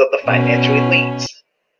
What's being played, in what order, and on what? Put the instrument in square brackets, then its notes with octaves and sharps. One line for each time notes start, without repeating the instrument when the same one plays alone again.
[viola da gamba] B2 C#4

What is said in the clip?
of the financial elites.